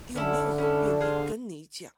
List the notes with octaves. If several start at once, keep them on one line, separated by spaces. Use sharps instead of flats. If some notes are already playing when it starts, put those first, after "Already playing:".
D3 C#4 D4 E4 A4
C#4 E4 A4
G#4 C5 F5